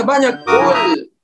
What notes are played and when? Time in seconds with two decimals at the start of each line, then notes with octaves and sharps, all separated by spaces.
0.15 G6
0.29 D3
0.47 G2 F#4 A#4 D6 D#6
0.59 C#3 F3 F#3 E4
0.74 E5 A#5 D#6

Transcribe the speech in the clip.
banyak kul